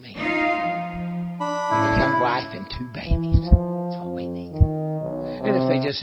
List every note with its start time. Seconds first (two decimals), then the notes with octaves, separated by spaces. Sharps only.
0.17 D#4 F4 F5
0.62 F3
1.40 D4 B5
1.71 A2 C#3 E4
3.07 E3
3.43 F3
4.03 F2
4.51 D#3
5.01 B1
5.40 C3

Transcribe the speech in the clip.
man with a young wife and two babies. That's what we need. And if they just